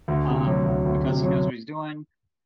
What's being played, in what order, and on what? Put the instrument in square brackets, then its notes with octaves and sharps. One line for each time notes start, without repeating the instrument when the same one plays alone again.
[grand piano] D2
C3
F#3
D2
D2
C3
F#3